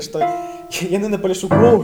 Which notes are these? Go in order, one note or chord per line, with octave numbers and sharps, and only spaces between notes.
E4 F4 F5
G#1 F#2 E4 D5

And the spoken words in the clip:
што яны на палешукоў